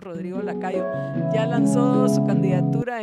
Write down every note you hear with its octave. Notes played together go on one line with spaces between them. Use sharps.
F#3
B3 G#4
B3
E4 C#5
C#3
E3 B3 E4
C#3
G#3 C#4
C#3
G#3 B3 E4 G#4
C#3
E3 B3
C#3